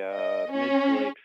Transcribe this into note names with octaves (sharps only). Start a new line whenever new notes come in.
D#5
C#4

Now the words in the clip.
uh, mid to late